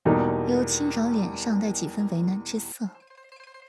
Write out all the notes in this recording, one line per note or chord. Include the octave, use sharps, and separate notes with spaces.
E2 B2 G3 A#3 D#4